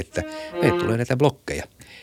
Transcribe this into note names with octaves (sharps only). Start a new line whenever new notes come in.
D#4
F3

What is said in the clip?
että meille tulee näitä blokkeja–